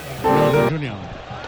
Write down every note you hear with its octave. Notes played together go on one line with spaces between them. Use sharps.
A#2 G3 C4 A4
A#2 G3 A#4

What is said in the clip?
no és un júnior.